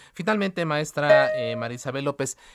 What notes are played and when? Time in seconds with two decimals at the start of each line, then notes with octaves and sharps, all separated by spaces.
1.09 D#5